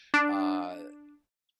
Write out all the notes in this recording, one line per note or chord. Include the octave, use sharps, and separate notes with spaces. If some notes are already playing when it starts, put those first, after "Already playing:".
D4